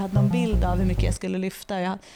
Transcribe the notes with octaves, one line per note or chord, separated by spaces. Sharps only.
C3
F3
A#1
G#1
G#1
G#1